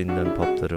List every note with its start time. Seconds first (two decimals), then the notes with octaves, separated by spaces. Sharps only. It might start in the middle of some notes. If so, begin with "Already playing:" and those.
0.08 D4 F#4
0.24 C#3 E4
0.41 G#3 F#4